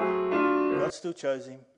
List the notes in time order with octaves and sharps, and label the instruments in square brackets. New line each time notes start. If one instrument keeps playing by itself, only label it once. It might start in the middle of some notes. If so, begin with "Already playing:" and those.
Already playing: [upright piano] F#3 A3 C4 E4 G#4 [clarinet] F#4
[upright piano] A3 D4 F4
D3 F3 A#3